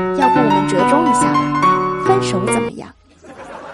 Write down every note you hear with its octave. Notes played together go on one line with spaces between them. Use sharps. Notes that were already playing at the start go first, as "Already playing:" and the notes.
Already playing: F#3
A5
D3
A#5
B3 B5
B5
D3
C6
C6
F#3 C#6
B2
A#3